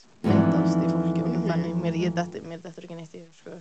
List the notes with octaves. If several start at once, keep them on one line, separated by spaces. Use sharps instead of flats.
F2 G#2 E3 B3 D4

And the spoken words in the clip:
myndast í fólki og mm þannig mér, detti, mér dettur ekki neitt yfir, sko.